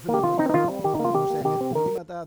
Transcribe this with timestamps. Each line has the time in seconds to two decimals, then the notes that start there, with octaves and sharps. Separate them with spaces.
0.09 A#3
0.14 G4
0.23 D#3 F4
0.39 C4 D#4
0.49 D#4
0.54 D#3 F4
0.69 C4
0.84 D#3 G4
0.95 D#4
0.99 A#3
1.05 F4
1.14 D#3 G4
1.30 A#3
1.45 D#3 G4
1.61 C4
1.75 D#3 A#4